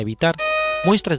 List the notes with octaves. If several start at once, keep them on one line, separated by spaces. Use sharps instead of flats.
D#5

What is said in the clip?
evitar muestras